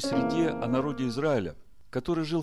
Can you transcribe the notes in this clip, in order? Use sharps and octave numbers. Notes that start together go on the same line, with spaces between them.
C#4
F2 C#3 E3 A#3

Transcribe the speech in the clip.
среде, о народе Израиля, который жил